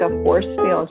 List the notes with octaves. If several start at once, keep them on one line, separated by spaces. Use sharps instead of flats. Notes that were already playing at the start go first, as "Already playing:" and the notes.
Already playing: A4
E2
C4
C4
C4 G#4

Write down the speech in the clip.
a force field,